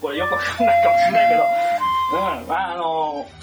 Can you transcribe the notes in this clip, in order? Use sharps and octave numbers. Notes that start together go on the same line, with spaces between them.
D5
F5
F5
C6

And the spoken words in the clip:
これよくわかんないかもしれないけど。うん、まあ、あの